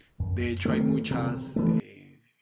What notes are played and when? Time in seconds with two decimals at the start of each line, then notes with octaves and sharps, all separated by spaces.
0.20 F#2
0.65 D#3 A3
1.11 C3
1.56 E3 A3